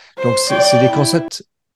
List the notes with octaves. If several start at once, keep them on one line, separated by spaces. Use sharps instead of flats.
C5
D5 G5
E4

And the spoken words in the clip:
Donc, c'est des concepts